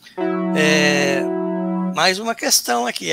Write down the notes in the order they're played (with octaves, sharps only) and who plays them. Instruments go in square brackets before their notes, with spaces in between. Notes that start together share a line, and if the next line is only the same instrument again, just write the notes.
[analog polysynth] F#3 E4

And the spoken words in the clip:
É, mais uma questão aqui.